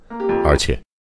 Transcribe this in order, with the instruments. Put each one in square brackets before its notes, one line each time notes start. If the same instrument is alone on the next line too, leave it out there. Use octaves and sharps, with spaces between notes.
[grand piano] A#3
[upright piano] G4
[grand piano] F2